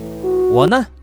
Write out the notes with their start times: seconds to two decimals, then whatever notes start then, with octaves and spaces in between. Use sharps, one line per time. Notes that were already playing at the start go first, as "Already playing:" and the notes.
Already playing: A2 E3
0.22 F#4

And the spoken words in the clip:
我呢，